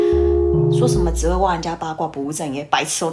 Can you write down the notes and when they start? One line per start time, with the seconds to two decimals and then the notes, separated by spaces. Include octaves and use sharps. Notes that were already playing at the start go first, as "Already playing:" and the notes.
Already playing: F4 G#4
0.13 D2
0.54 D#3
0.59 C3
0.95 A#1